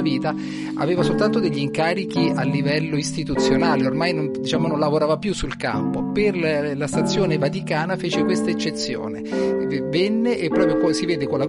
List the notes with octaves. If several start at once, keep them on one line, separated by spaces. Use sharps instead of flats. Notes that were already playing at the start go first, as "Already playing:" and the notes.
Already playing: D3 G3 C4 D#4
D3 A3 D4 A4
D#3 G3 C4
A3 C4 G4 C5
D3 F#3 A#3
D3 G3 C4
D#3 G3 A#3 F#4
A3 D4 A4 D5
G3 C4 G4 C5
A#3 D#4 A4 C5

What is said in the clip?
vita, aveva soltanto degli incarichi a livello istituzionale, ormai non, diciamo, non lavorava più sul campo. Per la, la stazione vaticana fece questa eccezione. Venne e proprio si vede con la